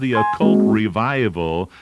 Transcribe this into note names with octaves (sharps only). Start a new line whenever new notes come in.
G#5 C6 G#6
G#3 A#3 C4 F#4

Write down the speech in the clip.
the occult revival